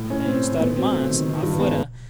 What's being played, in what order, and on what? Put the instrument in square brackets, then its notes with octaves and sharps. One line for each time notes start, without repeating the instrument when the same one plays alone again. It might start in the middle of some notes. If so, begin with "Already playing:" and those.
Already playing: [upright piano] A2
A2 C#4
A2 C4
A2
A3 B3
F#3 C4
A3
D#3
D#3
G2
G#3 B3